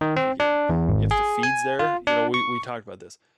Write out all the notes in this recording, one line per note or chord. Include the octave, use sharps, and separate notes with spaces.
D#3
C4
D4
E2
G#1
G#4
G#5
F4
D4
C#6